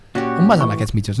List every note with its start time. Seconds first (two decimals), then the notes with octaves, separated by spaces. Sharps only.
0.15 A#2 C#4 F#4 G4
0.61 A2 E3 C#6